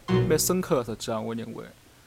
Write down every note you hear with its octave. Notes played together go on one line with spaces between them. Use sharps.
B1 A#2 F#3 C6